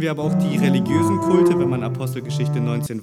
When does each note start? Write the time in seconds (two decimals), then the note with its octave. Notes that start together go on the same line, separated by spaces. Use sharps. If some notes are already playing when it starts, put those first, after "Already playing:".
0.20 D#3 F#3
0.53 F#3 A3
0.87 G#2 E4
1.25 F3
1.64 C3
2.24 D3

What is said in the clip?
wir aber auch die religiösen Kulte, wenn man Apostelgeschichte 19